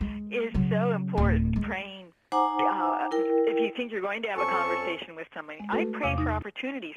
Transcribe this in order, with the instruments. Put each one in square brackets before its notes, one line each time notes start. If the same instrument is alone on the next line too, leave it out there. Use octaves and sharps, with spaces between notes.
[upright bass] G#3
C#3 F#3
D1
G#3
[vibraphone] D#4 C5 F#5 G#5 A#5 D6
E4 A#4 G5
[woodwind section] F2 C#4 A4 G#5 A5 C#6
[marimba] G#3
A3 F#4 A4 B4
E2 C3 F5 G#5 D6 E6
D#4 A#6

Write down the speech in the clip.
is so important. Praying. Uh, if you think you're going to have a conversation with somebody, I pray for opportunities